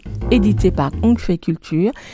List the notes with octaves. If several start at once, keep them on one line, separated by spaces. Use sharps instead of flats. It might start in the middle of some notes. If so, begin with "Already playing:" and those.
G#1
A#1
A2 B3
F1 C3
D4
E2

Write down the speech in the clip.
édité par Hongfei Culture.